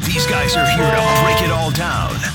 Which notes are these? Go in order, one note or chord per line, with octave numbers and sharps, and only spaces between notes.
B4
F5
A3 A#4
C6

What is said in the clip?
These guys are here to break it all down.